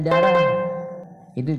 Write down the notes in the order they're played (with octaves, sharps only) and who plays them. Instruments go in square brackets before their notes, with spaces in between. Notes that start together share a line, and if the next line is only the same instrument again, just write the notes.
[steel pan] C5
C5
C5